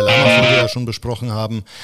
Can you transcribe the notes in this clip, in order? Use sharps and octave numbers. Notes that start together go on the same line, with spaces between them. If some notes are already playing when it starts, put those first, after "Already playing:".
Already playing: C5
A#2
A#2 D#5
A#2